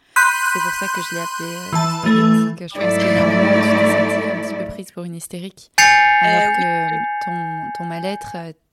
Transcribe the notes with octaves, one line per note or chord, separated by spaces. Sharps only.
B5 C6 F#6 G6 B6 D#7
E3 A5
E3 A3
G#2 F#3 A3 E4 D5
G#5 G6 A6 C7 C#7 F7